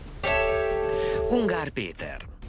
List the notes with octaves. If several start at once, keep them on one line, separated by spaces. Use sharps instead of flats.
G4 A4 C#5 E5